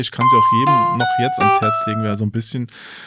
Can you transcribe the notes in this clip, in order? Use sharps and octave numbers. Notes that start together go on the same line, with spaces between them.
C6
F4
F#5
G4
E5